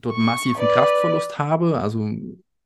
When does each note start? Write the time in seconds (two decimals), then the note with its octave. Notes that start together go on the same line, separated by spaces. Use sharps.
0.11 C#6
0.56 B4 D5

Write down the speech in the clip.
dort massiven Kraftverlust habe, also